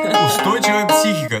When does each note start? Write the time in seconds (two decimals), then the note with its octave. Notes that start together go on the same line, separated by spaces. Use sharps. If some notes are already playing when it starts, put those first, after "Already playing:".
Already playing: D#4
0.14 G#4
0.39 C3
0.64 G#3
0.89 D#4